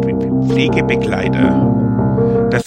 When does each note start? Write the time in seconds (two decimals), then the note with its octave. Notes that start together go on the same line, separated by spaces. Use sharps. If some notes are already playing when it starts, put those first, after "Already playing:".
Already playing: C2 A#3
0.13 C2
0.32 C3
0.49 A#3
0.68 C2
0.87 A#3
1.06 A#3
1.23 C2
1.43 C2
1.62 A#2
1.80 A#2
1.98 C2
2.18 A#3
2.35 A#3